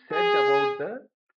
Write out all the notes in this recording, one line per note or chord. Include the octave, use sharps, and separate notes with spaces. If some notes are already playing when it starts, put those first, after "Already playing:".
G#4